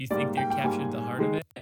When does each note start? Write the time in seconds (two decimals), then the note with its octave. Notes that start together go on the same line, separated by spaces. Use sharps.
0.10 G#2 G3 A#3 D5
0.37 G5
0.50 G5
0.64 G#2 G3 A#3 G#5
1.19 D#3 G#3